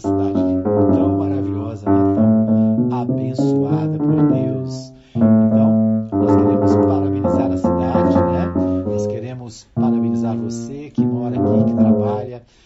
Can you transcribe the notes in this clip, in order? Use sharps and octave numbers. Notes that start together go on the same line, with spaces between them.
G2
F#2
G#2
G2
F#2
G2
G2
A2
A2
B2
C3
C#3
D#3
D3
D#3
D3
C3
A#2
A2
A2
G2
G#2
G2
G#2
G2
G#2
G2
G#2
G2
F2
F#2
F2
F2
F#2
F2
F#2
G#2
A#2
B2
G2
G#2
A2
A#2
A2
G#2